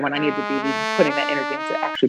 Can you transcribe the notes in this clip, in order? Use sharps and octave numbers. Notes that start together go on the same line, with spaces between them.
G#3
A3
D4
D#4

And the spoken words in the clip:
when I need to be putting that energy into actually